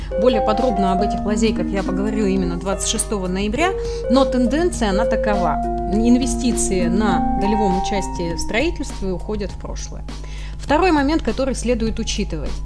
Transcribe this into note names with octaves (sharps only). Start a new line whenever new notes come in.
G4 C5
G5
D#4
F5
G4
F5
A#3 D#5
A#3
D#4
C4
C4
G4
G4 D#5
G4
C4
G4 A#4
G4
C5
A#3
A#3 D#5
A#3
C5
A#3
A#3 F5
F4
F4
A#3
F4
A#3
C4 G5
G4
A#5
G5
G4
C4 A#5
D#4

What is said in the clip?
Более подробно об этих лазейках я поговорю именно 26 ноября, но тенденция она такова. Инвестиции на долевом участии в строительстве уходят в прошлое. Второй момент, который следует учитывать.